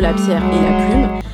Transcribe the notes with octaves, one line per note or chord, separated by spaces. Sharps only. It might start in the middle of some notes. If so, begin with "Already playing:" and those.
Already playing: G3 A3
F#3 G#3